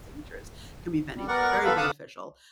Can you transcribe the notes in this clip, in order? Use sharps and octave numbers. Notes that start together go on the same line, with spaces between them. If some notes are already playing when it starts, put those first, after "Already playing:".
G3
B3 A#4 D5 F#5 C#6
B3 F4 A4 B4 F5 B5
D5 F5 F#5 A5 D6 D#6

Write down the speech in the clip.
signatures can be very very beneficial.